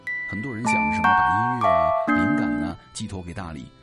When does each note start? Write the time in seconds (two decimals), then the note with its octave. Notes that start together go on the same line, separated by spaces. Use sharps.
0.07 B6
0.65 A3 A5 D7
1.04 F#5 G#5 A#5 C#6 F#6 G6
1.61 E5 F5 A5 C#6 D6
2.08 A#3 D4 G6 C7